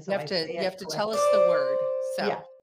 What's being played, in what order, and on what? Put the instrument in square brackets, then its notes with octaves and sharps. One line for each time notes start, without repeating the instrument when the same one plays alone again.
[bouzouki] C5 D5